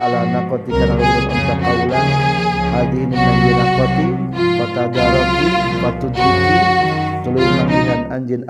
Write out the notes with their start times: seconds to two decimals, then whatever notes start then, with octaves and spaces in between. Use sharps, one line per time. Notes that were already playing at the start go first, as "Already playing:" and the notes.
Already playing: F#4
0.09 G#2 F3
0.69 C#2 C3 F#3 A#4
1.00 G#4
1.30 F2 C#3 F#3 G#4
1.61 F#4
1.91 D#2 C#3 F3 G#4
2.52 C#2 C#3 F3
3.13 C2 C3 F#3 F#4
3.73 C2 C3 F#3
4.34 G#2 F3 F4
4.95 C#2 C3 F#3 F4
5.56 C2 A#2 F3
6.17 F#2 C#3 F3 F#4
6.78 F#2 D#3 F#3
7.38 C#2 C#3 F3 F4
7.69 D#4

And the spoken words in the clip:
ala naqati kana luhurun onta kaula. Hadhihi nunna ieu naqati fatadaraki fatudriki tuluy manggihan anjeun